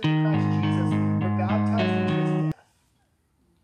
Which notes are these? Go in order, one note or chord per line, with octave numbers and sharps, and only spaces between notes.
D#3
G#2
D#3
G#2
G#2
G#2
F#3
D#3